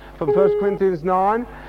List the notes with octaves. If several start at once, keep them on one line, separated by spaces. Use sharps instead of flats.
G#4